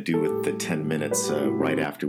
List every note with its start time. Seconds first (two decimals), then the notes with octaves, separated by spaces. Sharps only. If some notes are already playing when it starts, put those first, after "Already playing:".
0.12 G3 A4
0.25 A2 G4
0.39 A4
0.46 G3
0.63 G3
0.78 A2
0.96 A2
1.11 G3 B4
1.23 G4
1.28 A2 F#4
1.44 A2 E4
1.60 A2 C4